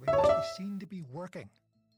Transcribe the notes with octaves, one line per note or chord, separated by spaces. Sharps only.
E5
C#5
A5
D5
E5